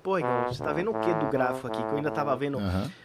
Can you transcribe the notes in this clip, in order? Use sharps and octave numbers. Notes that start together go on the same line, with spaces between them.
B2
D2
A2
C3
A2
A2